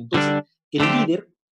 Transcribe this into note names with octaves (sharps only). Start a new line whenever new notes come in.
D3 G3 D4
D3 A3 C4 G4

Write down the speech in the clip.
Entonces, el líder